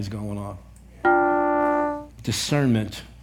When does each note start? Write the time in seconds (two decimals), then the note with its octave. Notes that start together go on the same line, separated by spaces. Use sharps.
1.05 D4 F4 G5 F6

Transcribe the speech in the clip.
is going on. Discernment,